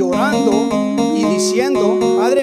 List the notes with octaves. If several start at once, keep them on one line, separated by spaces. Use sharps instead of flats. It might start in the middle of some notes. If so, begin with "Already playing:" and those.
Already playing: C4
G#3
A#3 C#4
A#3
G#3 C4
C#4
A#3
D#4
G#3
F#4
G#3
A#3